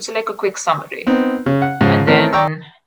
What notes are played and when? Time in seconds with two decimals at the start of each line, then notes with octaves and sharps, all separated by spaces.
1.07 B3 C4 D#4
1.46 C#3
1.62 F#5
1.81 G#2 C#3 F3
2.07 E3 A3 C4 C#4 A#4
2.33 D5 G5 A#5 C#6 E6